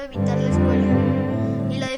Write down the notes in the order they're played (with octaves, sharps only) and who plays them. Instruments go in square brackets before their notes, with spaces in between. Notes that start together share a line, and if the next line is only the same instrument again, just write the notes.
[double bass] G2 [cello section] D3 G3 C4
[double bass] F2
G2
A2